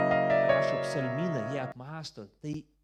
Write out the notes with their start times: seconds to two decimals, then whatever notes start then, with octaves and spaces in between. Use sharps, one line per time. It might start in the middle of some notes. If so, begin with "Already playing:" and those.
Already playing: C#3 F#3 A#3 C#4 E4 D#5 F5
0.11 D#5 F5
0.30 D5 E5
0.49 C#5 D#5